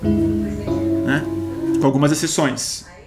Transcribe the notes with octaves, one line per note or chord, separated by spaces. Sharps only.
D2 G2 D3 G#3 E4
G2 C#3 C#4 E4 F4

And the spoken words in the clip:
né? com algumas exceções.